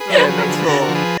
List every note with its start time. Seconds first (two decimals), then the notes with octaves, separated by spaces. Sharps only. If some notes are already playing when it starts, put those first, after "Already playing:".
Already playing: G#4 B4
0.10 F#3
0.29 F3
0.49 D3
0.59 B4
0.68 D3 F#4 A#4
0.81 F#4 A#4
0.88 F3
0.95 G#4 B4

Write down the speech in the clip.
对啊，对，没错。